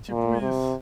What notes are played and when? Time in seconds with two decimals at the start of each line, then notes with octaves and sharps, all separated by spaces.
0.11 A#2
0.42 C3